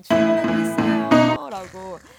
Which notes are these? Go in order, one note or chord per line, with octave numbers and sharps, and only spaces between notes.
A2 E3 E4
A2 E3
A2 E3
B2 D#4